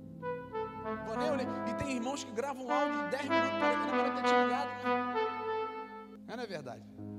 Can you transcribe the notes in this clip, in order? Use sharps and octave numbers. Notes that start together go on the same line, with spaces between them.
B4
A4
A3
B3
E4
D4
E4
D4
B3
B3
B3
A4
A4